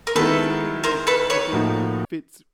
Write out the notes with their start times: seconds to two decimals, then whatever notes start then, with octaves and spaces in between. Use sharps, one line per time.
0.07 A#4
0.15 D#3 G#3 B3 E4 A4 B4
0.84 A#4 C5
1.07 A4 B4
1.30 B4 C#5
1.52 A2 F3 A#3 D#4 F#4